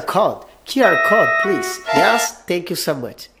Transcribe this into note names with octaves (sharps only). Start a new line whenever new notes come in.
E5 D#6 A#6
F#4
A#4 E5 F5 A5